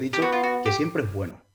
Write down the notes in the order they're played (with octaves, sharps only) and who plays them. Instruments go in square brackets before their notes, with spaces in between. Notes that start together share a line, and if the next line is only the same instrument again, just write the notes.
[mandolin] G4
[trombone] B3 [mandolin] F#4
[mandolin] F4
F#4
G4